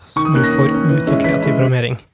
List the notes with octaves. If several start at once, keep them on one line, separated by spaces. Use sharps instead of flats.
D#3 C#6
D#6
A#3 C#4 F#6
A#6
D#3
A#3 C#4
E3
G#3 C#4 E4
E3 B6
G#3 C#4 E4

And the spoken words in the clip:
du får ut av kreativ programmering.